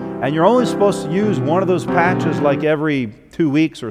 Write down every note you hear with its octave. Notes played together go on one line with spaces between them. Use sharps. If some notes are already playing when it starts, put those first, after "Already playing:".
Already playing: F#2 C3 E3 G3 C4 F#4
G2 E3 G3 C4 E4
B2
C3 F#3 C4 G4 C5
B2 D3
E3 G3
D3 F#3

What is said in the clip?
and you're only supposed to use one of those patches like every two weeks or